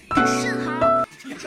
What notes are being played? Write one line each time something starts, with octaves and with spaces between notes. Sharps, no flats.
E6
B2 A3 C#4 F#5 F#6
E5 E6